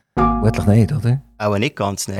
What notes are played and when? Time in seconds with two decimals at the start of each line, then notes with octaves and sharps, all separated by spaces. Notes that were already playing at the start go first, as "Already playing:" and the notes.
0.17 G#1 A#3 F#4 F5 G#5 D6